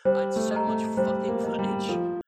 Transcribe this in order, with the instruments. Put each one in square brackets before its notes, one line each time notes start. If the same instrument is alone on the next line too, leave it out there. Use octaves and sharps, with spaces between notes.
[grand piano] G3 [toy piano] C5
[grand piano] A3
[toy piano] D#5
A#5
[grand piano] A3
[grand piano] G3 [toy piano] C5
[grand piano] A#3
[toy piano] D#5 A#5
[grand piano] G3
[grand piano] F3 [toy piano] A4